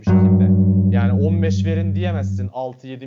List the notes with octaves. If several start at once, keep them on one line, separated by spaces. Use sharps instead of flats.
G2 F#3